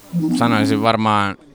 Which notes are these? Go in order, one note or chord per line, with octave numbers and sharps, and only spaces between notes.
F3
D#4
B3
C#4